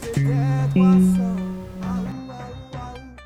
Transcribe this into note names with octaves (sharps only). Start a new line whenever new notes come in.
C#3
F#3